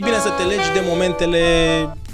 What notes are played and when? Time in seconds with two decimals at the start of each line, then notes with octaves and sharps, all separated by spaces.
0.02 B3 C#4 E4 B4
0.58 G4
0.93 D4
1.40 F4 A4 E5
1.67 D4